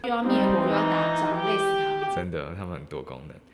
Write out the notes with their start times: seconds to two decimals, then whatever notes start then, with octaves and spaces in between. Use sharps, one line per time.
0.24 G3 C4 D#4
0.63 E3 D#4
1.36 G4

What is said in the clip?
又要灭火，又要打仗，累死他们。真的，他们很多功能，